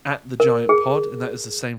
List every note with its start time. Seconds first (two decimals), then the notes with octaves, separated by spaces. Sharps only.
0.40 A#4
0.69 G#4